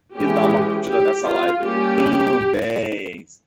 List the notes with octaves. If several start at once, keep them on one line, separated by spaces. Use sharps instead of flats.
E3 G#3 C#4 G4
G4
F4
G3 A#3 C#4 G4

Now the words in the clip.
E dá uma curtida nessa live também,